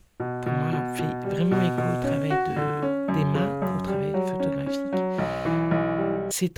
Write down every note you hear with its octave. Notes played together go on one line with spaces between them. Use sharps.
B2
B2
B2
B2
G3
B2
B2
C#4
F#4
D3
C#4
F#2
C#3
F#2
G3
F#3
C#4
C#4
F#3
B1
E3
B1
G3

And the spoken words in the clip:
pour moi, fait vraiment écho au travail d'Emma, au travail photographique. C'est